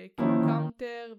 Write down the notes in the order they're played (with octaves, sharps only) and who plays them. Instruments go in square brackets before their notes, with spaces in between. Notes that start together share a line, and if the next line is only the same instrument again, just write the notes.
[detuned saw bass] D#3 [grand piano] F3 A#3 C#4 E4
[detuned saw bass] D#3